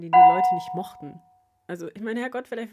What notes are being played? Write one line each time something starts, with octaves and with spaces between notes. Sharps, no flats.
F#5 A#5 B5